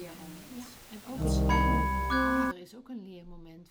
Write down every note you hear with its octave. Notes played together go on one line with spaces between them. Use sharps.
C2 D#3
B5 G#6 C#7
C4 D6 F#6 G#6